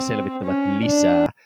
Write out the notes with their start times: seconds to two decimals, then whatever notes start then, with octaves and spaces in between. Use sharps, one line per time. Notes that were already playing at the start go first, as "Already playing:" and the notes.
Already playing: C4
0.44 C#4
0.85 D4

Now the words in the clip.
selvittävät lisää.